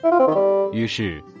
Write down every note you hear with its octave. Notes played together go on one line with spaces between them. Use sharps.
E4
F4
C4
D#3
G3